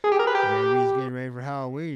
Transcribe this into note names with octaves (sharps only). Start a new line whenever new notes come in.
G#4
G4
A#4
B4
G4